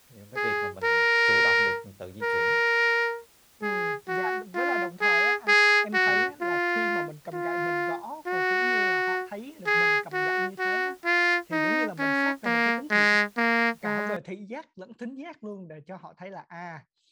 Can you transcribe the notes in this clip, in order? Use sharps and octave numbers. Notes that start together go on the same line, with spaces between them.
G#4
A#4
A#4
G#4
F#4
F4
G#4
G#4
F#4
F4
F4
F#4
G#4
F#4
F#4
F4
D#4
C#4
A#3
G#3
A#3
G#3